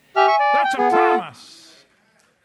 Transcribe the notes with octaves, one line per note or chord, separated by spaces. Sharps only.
G4 E5 G#5 F6
E5 C#6
D5
G5
B3 G#4 F#5
F4 A4